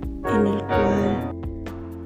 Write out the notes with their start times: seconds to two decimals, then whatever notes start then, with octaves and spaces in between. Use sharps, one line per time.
0.24 C#3 D#4 F#4 A#4 C#5
0.69 B2 D#4 A#4 C#5 F#5
0.92 C#3
1.03 B2